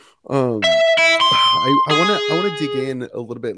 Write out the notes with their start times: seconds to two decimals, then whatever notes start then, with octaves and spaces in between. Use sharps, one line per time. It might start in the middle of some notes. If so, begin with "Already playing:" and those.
0.64 E5
0.98 E4
1.21 C6
1.91 G#4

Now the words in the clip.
Um, I I want to I want to dig in a little bit.